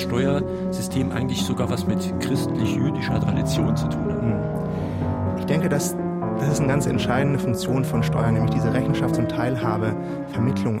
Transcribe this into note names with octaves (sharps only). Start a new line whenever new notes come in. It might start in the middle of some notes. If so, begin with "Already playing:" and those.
Already playing: F1 F#3
F#3
F#3
F#3
F2
G3
F#2
F3
F#3
E1
E3
G2
G3
D#2
C2
A#2
A#1
G#3
D#3
F#2
G1
G1
F#3
F#3
F3
F3
A2
B1
F3
G#2
F#3
F#3
D#3
D#2
A2
A2
C4
E3
D#4
D#4
F3
C#3
C#4
G2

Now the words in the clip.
Steuersystem eigentlich sogar was mit christlich-jüdischer Tradition zu tun hat. Mhm. Ich denke, dass das ist eine ganz entscheidende Funktion von Steuern, nämlich diese Rechenschafts- und Teilhabevermittlung